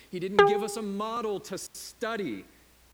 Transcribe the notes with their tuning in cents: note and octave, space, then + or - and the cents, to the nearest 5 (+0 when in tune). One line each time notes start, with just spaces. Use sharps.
G#4 -45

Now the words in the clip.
He didn't give us a model to study.